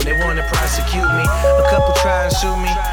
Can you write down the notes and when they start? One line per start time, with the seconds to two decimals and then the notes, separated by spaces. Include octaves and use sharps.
0.11 A#6
1.03 F6
1.44 C#5